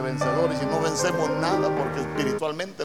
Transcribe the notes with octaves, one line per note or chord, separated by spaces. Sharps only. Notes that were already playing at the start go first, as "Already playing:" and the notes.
Already playing: D3
F2 D5
G#3
F2 C5
C5
A#4
D#3
G4
D#2
G#3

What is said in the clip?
vencedores y no vencemos nada porque espiritualmente